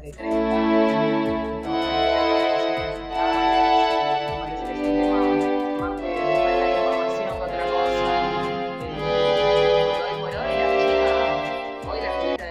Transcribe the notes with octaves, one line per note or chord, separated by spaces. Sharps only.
A3 C#4 E4 A4
E4 A4 C5 D#5 F#5
E4 A4 D5 F#5 A5
B3 D4 G4
C4 F4 A4 C#5 E5
C4 F4 G#4
G#4 B4 D5 G5
A#3 D4 G4 C5 E5
C#4 F#4 B4 D#5